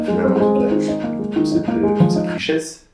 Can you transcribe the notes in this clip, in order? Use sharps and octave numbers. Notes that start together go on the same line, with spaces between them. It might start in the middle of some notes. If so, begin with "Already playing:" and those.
Already playing: A#3 D#4
G#3
C4
G#3
C4
D#3
D#4
A#3
G#3
D#3
D#4
A#3
G#3
F3
D#4